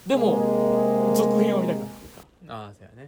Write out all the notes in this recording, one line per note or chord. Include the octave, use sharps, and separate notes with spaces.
C3 G#3 A#3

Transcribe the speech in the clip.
でも続編は見たくないっていうかああそうやね。